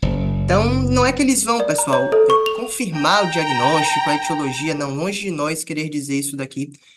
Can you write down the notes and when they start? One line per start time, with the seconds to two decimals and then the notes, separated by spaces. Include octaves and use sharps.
0.02 F#1
1.60 D5
1.78 A#5
1.93 C#5
2.12 A4
2.30 C#6
2.46 F7
2.96 G5 A#5